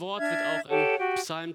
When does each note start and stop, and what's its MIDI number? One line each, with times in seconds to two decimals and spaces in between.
0.17 0.59 62
0.17 0.59 76
0.17 0.59 89
0.17 0.59 92
0.69 0.96 67
0.69 0.96 69
0.69 0.96 73
0.69 0.96 78
0.98 1.20 66
0.98 1.20 67